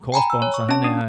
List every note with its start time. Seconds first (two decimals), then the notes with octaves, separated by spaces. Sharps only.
0.12 G5 G#5 A#5 B5
0.30 E6
0.42 C#5
0.54 C#6
0.69 C#4 A5
0.84 D4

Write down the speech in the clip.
korsbånd, så han er,